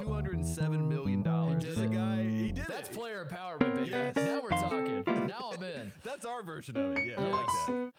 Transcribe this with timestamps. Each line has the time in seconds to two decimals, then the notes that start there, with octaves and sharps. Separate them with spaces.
0.07 D2
0.33 E2
0.60 D#3
1.05 G2
1.25 E3
1.76 A2
2.48 F1
3.61 B3 C4 A#4 C#5
3.93 B3 B4
4.16 C#4 A#4 D5
4.51 F2 D#3 F5 C6
4.71 C4 A4
5.07 G3 G#3 A#3 B3 E4 F4
6.75 C#4
6.96 C#7
7.17 G3
7.33 C6
7.48 B5
7.68 B3